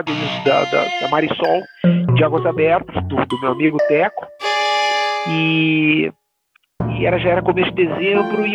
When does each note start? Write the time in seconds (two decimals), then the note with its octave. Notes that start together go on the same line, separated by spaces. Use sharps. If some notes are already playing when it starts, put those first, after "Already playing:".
0.07 B1
0.46 F4
1.44 G6
1.84 F3
2.09 B2
2.38 F#4
2.57 A1
2.96 F#2
3.30 B5
3.47 F4
3.79 D5
4.41 G#4 D5
6.80 D2 A#2 E3 F3 G3
7.87 D5
8.14 A3 F4 G5